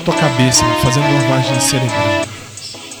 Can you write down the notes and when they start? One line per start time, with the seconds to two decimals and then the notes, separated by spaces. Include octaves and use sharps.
0.09 D4 E4
0.54 D#4 F4
0.99 B2 D4 E4
1.43 C#4 D#4
1.88 D4 E4